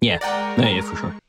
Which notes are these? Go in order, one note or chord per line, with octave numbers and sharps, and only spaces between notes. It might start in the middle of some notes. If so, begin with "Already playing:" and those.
G#3 A#4 D5 F#5 G5 A#5 C#6 A#6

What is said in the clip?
Yeah, no, yeah, for sure.